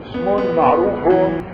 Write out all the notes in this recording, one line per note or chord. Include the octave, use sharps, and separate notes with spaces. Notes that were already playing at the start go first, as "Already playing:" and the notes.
B3
B3
B3
B3
E3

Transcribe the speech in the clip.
اسم معروف